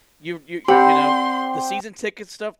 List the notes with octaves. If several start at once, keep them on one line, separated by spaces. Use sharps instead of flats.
C4 G4 D5 F#5 B5 C6